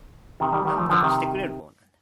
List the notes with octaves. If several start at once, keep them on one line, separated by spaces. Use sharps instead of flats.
C3 D#3
D#3 G3
D#3 G3
F3 A3
D3 F3
C3 D#3